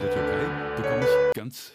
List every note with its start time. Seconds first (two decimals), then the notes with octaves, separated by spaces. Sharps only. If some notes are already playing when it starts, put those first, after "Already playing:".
Already playing: D2 B4
0.16 D3
0.50 D2
0.84 D3 C#5
1.02 B4